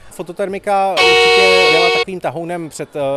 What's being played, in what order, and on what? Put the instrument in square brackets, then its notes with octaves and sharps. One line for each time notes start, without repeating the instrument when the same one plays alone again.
[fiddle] F#4 A#4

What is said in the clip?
Fototermika určitě byla takovým tahounem před uh,